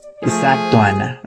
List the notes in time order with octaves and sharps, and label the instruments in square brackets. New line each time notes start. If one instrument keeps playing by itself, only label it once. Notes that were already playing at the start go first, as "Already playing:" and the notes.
[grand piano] F3 A3 [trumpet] G#4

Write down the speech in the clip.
Exacto, Ana.